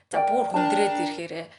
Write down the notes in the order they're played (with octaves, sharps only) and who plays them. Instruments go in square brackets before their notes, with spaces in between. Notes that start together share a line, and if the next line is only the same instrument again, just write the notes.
[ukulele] A#4 D5 G5
[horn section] D4 A#4 G5 [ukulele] A5